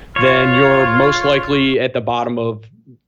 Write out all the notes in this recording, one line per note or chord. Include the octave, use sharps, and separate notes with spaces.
F4 C#5